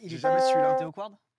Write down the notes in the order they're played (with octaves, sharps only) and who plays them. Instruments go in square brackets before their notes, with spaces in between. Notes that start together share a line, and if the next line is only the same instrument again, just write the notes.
[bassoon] C4